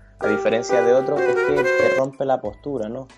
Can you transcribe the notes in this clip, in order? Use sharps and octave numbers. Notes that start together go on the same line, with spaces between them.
G4 A#4
G4 B4
F#4 C5
B4
A#4
B4
B4
C5
C#5